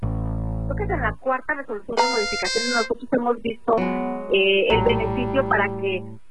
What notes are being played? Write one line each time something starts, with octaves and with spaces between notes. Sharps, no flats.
A1
B4 F5 A#5
C5
F#3 G#3 B3
A#1 A2 F#3 G3